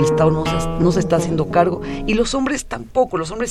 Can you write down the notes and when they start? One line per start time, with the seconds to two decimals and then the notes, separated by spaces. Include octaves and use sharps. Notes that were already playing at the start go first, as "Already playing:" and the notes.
Already playing: E2 D#3
0.11 E2
0.45 E2 E3
0.81 D#3
1.16 F#2
1.50 G#3
1.86 C#3